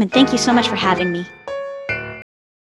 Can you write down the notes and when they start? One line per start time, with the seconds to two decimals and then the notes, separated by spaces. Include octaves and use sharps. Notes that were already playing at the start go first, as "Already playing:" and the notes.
0.12 D#2 G#3 F#4 D#5 F#6 D#7
0.49 G#1 A3 B3 A5
0.82 D2 F3 G#3 F#4
0.98 A6 D7
1.48 C#5
1.89 D1 F#6 C7 D7 E7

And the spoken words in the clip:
And thank you so much for having me.